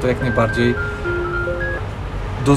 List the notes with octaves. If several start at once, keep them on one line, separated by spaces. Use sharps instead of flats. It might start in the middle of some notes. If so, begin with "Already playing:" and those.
Already playing: G#4
C5 G6
G6
G#4
F6
F4 F6
E6
F6
C5
G#6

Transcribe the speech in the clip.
to jak najbardziej do